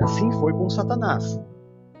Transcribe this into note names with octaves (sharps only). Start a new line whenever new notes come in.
A2 E3